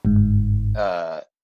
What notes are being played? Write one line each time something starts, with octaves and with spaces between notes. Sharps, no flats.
G1 G#2